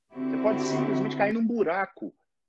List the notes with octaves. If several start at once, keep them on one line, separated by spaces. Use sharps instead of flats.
D3 C4 E4 F#4 G4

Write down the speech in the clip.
Você pode simplesmente cair num buraco.